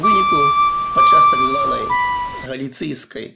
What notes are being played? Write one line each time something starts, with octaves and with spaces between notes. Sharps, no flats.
D6
D6
B5